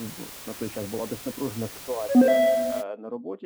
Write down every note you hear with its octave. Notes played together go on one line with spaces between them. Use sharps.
C#5
B3
C5
E5